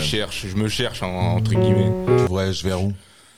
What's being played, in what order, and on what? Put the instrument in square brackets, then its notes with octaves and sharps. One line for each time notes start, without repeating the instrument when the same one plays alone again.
[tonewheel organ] A2
[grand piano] F#3
B2 G#4